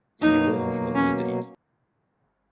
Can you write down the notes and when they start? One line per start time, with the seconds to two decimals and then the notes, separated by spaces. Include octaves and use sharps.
0.21 B2 F#3 A#3 D#4
0.95 C#4